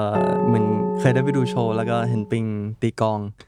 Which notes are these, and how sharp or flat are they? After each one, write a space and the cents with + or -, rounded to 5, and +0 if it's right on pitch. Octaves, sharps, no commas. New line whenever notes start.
F#3 +0 G#4 +20 A5 +0